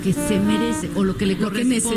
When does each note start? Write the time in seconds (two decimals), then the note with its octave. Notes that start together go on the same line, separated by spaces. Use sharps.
0.16 D4
0.45 D#4